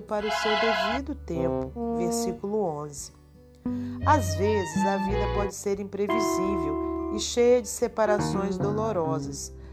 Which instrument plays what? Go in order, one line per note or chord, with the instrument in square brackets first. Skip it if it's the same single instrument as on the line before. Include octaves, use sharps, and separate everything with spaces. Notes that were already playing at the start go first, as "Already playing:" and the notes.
[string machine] E5 F5 G#5 B5 C6 F#6
[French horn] C3
A#3
[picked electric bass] B3
[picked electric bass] F#2 [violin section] D#5
[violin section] A#5
[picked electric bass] G3 [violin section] A5
[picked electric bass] A#1 [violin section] F#4 G#4 B4
[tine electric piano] E4 F#4 C6
[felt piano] F#4
D#2
F#3
G1
C#3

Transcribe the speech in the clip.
para o seu devido tempo. Versículo 11. Às vezes a vida pode ser imprevisível e cheia de separações dolorosas,